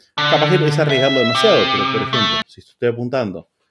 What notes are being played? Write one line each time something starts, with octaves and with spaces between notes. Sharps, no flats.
D3
E5
C3
A3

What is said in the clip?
Capaz es arriesgarlo demasiado, pero por ejemplo, si estoy apuntando,